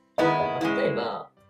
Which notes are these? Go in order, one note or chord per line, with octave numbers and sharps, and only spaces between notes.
D#3 G#3 B3 E4 D#5
D#5
G#3 C#4 E4